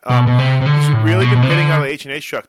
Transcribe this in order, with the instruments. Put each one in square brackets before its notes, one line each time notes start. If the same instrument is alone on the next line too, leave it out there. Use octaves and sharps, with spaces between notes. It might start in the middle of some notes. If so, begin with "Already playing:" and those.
[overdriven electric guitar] B2
B2
C3
C3
D3
A2
B2
B2
C3
D3